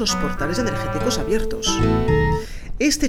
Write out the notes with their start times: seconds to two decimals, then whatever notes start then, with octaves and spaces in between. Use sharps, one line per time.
0.09 F#3 B3
0.38 A2 G3
1.00 A3
1.66 G3 E4 A4
1.79 A1 A3 B3 F#4
2.08 E1 B1 D#3 G#4 A4 A#5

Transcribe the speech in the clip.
los portales energéticos abiertos. Este